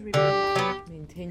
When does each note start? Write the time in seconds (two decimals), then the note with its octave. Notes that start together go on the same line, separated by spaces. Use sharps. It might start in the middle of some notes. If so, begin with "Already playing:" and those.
0.14 D3 G4
0.56 F#3 B3